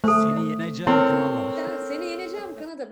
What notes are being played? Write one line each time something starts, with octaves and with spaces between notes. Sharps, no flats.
A3 A4 C5
C4 E4 A4 A#4 C#5